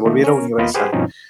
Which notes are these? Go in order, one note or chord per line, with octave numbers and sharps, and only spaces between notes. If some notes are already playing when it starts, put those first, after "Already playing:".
D#3 A3 A#3 D#4
C#4 A#4
D#2 A#3 B3 F4 D#5 B5
G4 G#4 B4 C5 F#5
G2 B2 F3 C4 C#4 D#4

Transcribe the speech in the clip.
volviera universal.